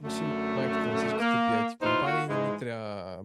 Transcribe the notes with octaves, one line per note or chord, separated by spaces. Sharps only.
F#2 D3 A3
A#3
D#2 E3 D#4 F4 C5
A#3 F4 F#4
G#2 E3 G#3